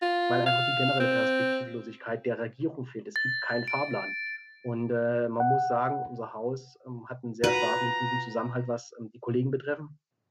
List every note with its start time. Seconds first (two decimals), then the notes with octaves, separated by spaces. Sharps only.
0.02 F4
0.46 F5
1.00 C4
3.16 A6
3.68 D7
5.40 F#5
7.44 F4 F#4 B4 A#5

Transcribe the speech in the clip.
weil einfach die generelle Perspektivlosigkeit der Regierung fehlt. Es gibt keinen Fahrplan. Und äh, man muss sagen, unser Haus ähm, hat einen sehr starken und guten Zusammenhalt, was ähm, die Kollegen betreffen.